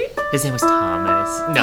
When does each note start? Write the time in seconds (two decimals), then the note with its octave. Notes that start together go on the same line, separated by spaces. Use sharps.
0.17 D5
0.62 E4
1.07 E4